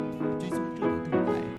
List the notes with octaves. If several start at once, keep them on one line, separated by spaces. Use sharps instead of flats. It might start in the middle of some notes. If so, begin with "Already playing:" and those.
Already playing: D#3 G#3 B3
D#3 G#3 B3
E3 B3 E4
E3 B3 E4 G#4
A2 F#3 B3 D#4 F#4
G#4